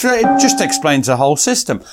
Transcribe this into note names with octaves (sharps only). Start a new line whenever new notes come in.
C#4 G5